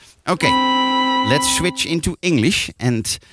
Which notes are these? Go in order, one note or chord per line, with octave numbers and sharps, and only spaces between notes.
C4 B5